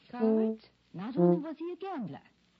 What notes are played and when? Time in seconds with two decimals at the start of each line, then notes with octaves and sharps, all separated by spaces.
0.21 A3
1.18 F3